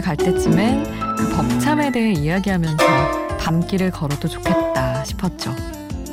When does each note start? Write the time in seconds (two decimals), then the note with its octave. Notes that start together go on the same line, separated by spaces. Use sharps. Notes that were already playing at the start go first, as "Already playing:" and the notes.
0.19 F#4
0.46 A2
1.01 E6
1.19 A2
1.43 B2
1.77 B6
2.78 D#4 F4 D5 E5
4.46 E4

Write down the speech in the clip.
갈 때쯤엔 그 벅참에 대해 이야기하면서 밤길을 걸어도 좋겠다 싶었죠.